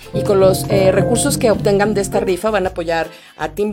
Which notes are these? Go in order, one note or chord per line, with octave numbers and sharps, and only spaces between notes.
F1 D#2 C#3 F3 C5
F1 D#2 C#3 F3
F1 D#2 C#3 F3 C#5
C#5
F1 D#2 C#3 F3 C5
G1 G2 D#3
G1 G2 D#3
C#2 C3 F3
C3 A#4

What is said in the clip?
Y con los eh, recursos que obtengan de esta rifa van a apoyar a Team